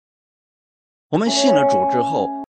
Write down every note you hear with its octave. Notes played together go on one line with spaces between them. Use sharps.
A3 C#4 E5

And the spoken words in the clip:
我们信了主之后，